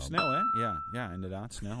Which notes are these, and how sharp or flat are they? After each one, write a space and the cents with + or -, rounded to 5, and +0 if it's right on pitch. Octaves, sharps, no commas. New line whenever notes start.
E6 +15